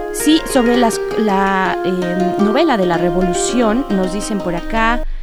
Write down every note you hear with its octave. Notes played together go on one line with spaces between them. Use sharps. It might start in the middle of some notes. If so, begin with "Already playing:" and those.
Already playing: D#4 F4 G#4
A#4
C#5
C5
G#4
A#4
G#4
G4
G4
G#4
G#4
G#4
F4
D#4
F4
G4
D#4
F4
F4
G4
C#4
C4
D#4
C4
D#4
D#4
D#4
D#4